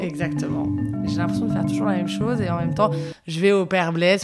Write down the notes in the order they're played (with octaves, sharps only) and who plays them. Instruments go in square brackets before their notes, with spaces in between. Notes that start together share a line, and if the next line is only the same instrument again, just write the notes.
[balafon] D4
[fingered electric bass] D3 [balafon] D4
[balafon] B3
[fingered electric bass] B2 [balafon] D4
[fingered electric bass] G2 [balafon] D4
[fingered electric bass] A2 [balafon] B3
[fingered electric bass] B2 [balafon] G3
[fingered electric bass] A2 [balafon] D4
[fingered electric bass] B2 [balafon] G3
[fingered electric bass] B2 [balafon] D4
[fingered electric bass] D3 [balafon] G3
[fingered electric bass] B2 [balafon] D4
[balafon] G3
G3
G3
[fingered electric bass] D3 [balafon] B3
[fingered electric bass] A2 [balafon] B3
[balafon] E3
[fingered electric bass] D3 [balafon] B3
[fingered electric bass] D3 [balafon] B4
[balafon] E4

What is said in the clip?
Exactement. J'ai l'impression de faire toujours la même chose et en même temps, je vais au Père Blaise.